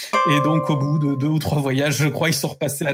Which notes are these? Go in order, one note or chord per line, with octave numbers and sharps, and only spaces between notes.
C5 D5 D6